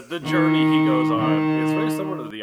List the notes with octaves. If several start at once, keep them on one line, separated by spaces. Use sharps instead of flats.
D#3
D#3